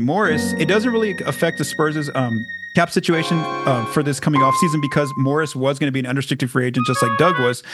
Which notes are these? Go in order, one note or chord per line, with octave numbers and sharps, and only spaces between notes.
F#2 A#3 B3 A#6
G#2 C#3 F4 C5 G5 C#6
C6
D#6
C#5
C#5
B4